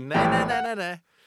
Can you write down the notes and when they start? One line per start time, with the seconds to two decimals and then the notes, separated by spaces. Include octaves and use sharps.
0.14 A#1 A2 E3 G3 G5
0.50 F#5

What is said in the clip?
Ne, ne, ne, ne, ne.